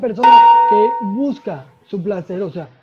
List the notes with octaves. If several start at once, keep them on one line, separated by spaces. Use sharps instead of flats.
B4 A#5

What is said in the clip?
persona que busca su placer, o sea,